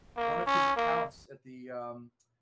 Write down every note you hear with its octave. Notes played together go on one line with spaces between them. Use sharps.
A#3
C#4
A#3